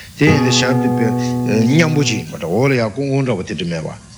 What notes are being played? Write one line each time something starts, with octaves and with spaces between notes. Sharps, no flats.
B2 B3 G#4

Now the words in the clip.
tē yīnzā shāb tē pē nyāmbū chī mā tā wō lā yā gōng gōng chā wā tē tē mē wā